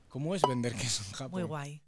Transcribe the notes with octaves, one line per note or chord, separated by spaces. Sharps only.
B5